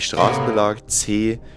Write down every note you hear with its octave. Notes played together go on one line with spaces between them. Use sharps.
A2 C3 A#3 B3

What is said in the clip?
Straßenbelag, C.